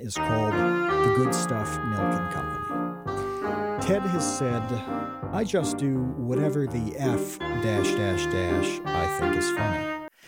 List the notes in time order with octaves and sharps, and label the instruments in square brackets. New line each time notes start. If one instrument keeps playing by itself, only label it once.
[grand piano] D#2 [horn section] D#4
[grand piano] D3 F3 A#3 D4 [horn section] F4
[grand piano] D#2 [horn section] G4
[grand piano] D3 F3 A#3 D4 [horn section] G#4
[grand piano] D#2
D3 F3 A#3 D4
D#2
D3 F3 A#3 D4
[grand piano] G1 [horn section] G4
[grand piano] G2 D#3 A#3 D4 [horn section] G#3
[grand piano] G1 [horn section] C4
[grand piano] G2 D#3 A#3 D4
G1
G2 D#3 A#3 D4
G1
G2 D#3 A#3 D4
D#2
D#3 G3 D4
D#2
D#3 G3 D4
[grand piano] D#2 [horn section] F4
[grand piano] D#3 G3 D4
D#2
D#3 G3 D4
[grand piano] D2 [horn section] G4
[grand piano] D3 G3 [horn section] F4
[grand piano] D2 [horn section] D#4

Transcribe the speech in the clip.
is called The Good Stuff Milk and Company. Ted has said, I just do whatever the F dash dash dash I think is funny.